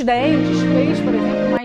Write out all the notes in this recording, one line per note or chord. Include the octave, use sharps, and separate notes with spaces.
A#2 F3 C4 D#4 A#4 D5
D#3 G#3 D4 F4
C5 D#5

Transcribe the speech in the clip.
dentes, fez, por exemplo, uma